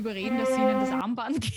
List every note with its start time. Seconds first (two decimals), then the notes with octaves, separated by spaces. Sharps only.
0.25 C4